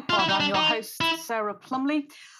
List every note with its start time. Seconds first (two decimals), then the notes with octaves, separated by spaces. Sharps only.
0.10 F4
0.19 E4
0.29 D#4
0.40 D4
0.55 D#4
1.01 E4